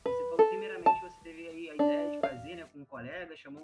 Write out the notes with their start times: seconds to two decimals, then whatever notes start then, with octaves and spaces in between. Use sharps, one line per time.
0.06 B4
0.39 A4
0.86 A5
1.79 D4
2.23 F5